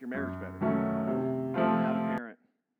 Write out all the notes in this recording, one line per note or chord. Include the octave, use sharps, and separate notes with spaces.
F#2
D#3 F#3 A3 C#4
C3
F3 A3 C4 F4